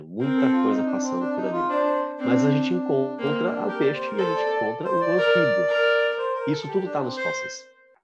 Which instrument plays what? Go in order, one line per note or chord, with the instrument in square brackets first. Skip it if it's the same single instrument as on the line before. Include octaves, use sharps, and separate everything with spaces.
[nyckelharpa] C4 [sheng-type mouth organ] A#4
[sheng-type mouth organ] A4
F4
D#4
D4
C4
D4
D#4
F4
[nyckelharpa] D4 [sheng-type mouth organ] C5
[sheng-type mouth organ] C5
[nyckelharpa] C4 [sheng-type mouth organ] D4
[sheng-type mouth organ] D4
[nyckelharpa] A#3 [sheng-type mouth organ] C4
[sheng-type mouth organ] D4
[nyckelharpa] G4 [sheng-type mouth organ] A#4
[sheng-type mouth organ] D5
C5
A#4
[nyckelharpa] A4 [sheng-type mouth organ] C5
[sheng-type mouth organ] D5
D5
C5
D5
[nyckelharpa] A#4
A#4
[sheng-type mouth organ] C5
A#4
A4
G4
D4
C4
[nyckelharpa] C5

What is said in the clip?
muita coisa passando por ali. Mas a gente encontra o peixe e a gente encontra o anfíbio. Isso tudo está nos fósseis.